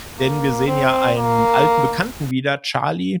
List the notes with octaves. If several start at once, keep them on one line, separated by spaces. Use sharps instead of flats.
A#3
C4
A#3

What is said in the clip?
Denn wir sehen ja einen alten Bekannten wieder, Charlie.